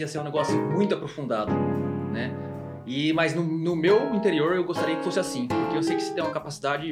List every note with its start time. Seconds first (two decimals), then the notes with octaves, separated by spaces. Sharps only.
0.17 F#5
0.36 C#4 A#4 D5 D#5
0.48 B2 D#3 G#3
0.71 A#4
1.47 G2 C#3 F3 G#3 B3 G#4
3.87 A#4 E5 G#5
4.75 C#4 D#4 E4 A#4 C5 C#5
5.50 D3 E3 F3 A3 D4
5.87 G4 G#4
6.20 D4 C5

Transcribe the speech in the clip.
ia ser um negócio muito aprofundado, né? E, mas no, no meu interior eu gostaria que fosse assim, porque eu sei que você tem uma capacidade